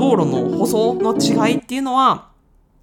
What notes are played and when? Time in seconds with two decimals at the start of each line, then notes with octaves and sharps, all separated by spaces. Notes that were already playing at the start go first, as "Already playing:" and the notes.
Already playing: D3 F3 A#3 C#4
0.20 F4
0.36 F#4
0.52 E4
0.68 F#4
0.84 F#4
1.00 G4
1.15 C#3 E3 A3 C#4 D#4
1.31 D#4